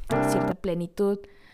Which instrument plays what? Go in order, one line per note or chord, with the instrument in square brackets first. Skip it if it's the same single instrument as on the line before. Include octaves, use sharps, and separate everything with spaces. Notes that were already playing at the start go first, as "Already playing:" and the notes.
[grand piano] C2 C3 G3 A#3 D4